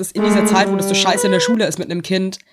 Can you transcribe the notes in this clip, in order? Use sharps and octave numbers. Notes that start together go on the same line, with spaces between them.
G#3 A3
G3
B4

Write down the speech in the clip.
es in dieser Zeit, wo das so scheiße in der Schule ist mit einem Kind,